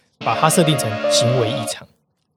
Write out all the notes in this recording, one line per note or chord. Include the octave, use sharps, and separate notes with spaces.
A3 D4 C#5 D#5 F5
D5